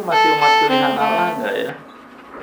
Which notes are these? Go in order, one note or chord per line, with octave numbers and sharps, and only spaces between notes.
A4
A4
C4
A3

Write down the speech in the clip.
masih umat pilihan Allah enggak ya?